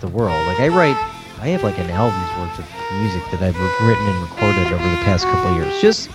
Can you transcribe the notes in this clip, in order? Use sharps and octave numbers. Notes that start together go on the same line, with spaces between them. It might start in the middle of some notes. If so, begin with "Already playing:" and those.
A#4
A4
G4
A4
A#4
B4
F4
F4
F#4
G4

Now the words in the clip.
the world. Like I write, I have like an album's worth of music that I've written and recorded over the past couple years. Just